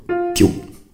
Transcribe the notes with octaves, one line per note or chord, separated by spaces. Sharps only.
F4